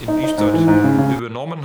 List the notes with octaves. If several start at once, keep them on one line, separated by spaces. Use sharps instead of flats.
D#4
D#4
G#2
E3
G#2
C#3
C#3